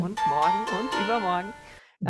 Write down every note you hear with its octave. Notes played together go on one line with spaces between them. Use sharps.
A#3 A5
A#3 A#5
A4 C5
D4 A#4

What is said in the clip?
und morgen und übermorgen. Mhm.